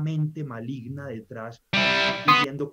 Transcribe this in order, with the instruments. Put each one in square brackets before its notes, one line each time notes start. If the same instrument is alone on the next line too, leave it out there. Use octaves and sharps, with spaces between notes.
[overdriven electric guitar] G3 E4
[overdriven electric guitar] B3 [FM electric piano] C6 D#6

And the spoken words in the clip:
mente maligna detrás diciendo